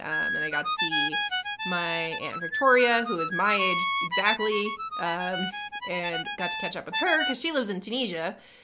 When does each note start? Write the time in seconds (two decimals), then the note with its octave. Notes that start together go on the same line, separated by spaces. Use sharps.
0.11 G#6
0.51 F#6
0.64 D#6
0.78 A5
0.91 G#5
1.12 G#5
1.31 F#5
1.44 G#5
1.58 A5
2.11 A5
2.21 C#6
2.32 E6
2.41 G#6
2.52 A6
2.65 G#6
2.78 F#6
2.91 F#6
3.05 D#6
3.18 E6
3.31 G#6
3.44 E6
3.58 C#6
4.11 B5
4.25 A5
4.39 B5
4.51 C#6
4.65 C#6
4.78 E6
4.91 D#6
5.04 B5
5.18 G#5
5.32 F#5
5.52 G#5
5.72 G#5
5.81 B5
5.92 B5
6.02 A5
6.12 F#5
6.25 G#5
6.38 A5
6.92 A5
7.05 G#5
7.18 F#5